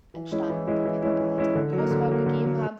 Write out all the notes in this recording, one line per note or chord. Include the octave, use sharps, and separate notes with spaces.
E3
G#3 C#4 E4
E3
G#3 C#4 E4
E3
G#3 C#4 E4
E3
G#3 C#4 E4
D3
F#3 A#3
D3
F#3 A#3
D3
F#3 A#3